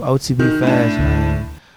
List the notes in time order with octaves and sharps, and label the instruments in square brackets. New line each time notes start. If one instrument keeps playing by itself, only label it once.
[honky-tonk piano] D#3
A2 D4
[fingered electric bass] D2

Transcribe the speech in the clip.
OTB Fast Lane,